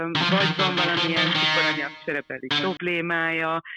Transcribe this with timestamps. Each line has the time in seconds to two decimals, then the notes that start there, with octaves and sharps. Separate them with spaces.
0.15 D#3
0.22 F3
0.41 D#3
0.60 D3
0.78 D#3
0.98 F3
1.17 F3
1.35 D#3
2.51 D3